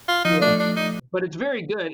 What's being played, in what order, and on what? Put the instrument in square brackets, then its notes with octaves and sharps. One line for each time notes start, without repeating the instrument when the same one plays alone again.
[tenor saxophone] F4
[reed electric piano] F3 [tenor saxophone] D#4
[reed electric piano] A3 [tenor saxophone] D4
[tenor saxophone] D4
D#4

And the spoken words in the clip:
Yeah. But it's very good.